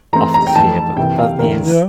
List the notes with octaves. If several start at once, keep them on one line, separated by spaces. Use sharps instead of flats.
E3 A3 C4 A#5
A#5
G5
F2 E3 A3 A5
C3 E3 A#3 E4 G5
F5
E2 D3 A3 E4 A#4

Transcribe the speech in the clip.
af te schepen. Dat het niet eens Ja.